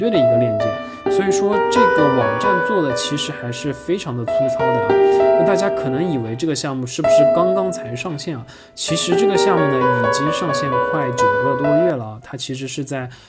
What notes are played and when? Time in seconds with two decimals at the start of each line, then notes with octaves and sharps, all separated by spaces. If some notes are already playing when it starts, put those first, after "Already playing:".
Already playing: E5
0.14 E5
0.60 D5
1.06 G4
1.52 A#4
1.76 B4
1.98 D5
2.21 C#5
2.43 B4
2.90 D5
4.28 E5
4.59 A#4
4.90 G4
5.20 E5
7.04 E5
8.88 D5
9.12 G4
9.34 A#4
9.57 C#5
9.81 B4
10.04 C#5
10.27 D5
10.49 C#5
10.72 B4
11.18 B4
11.64 E5